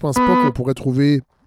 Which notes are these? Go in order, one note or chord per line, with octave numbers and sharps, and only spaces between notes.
B3